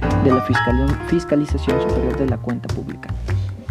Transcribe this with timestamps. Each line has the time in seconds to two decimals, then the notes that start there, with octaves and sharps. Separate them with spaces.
0.02 F2 A2 E3 F3 B3 D4
0.29 D#5 F#5 D6
0.53 G#5 A#5 E6 G#6 A#6 F#7
1.00 F4
1.67 E3 A3 F4 A4 B4 D#5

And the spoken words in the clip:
de la Fiscalización Superior de la Cuenta Pública.